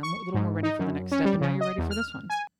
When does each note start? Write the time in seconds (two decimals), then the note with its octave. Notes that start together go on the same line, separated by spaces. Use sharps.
0.03 C#6
0.34 G#2
0.63 D#4
0.79 F#2
1.12 C#4
1.25 G3
1.41 C#3
1.61 D#5
1.78 E2
1.91 F6
2.30 G#5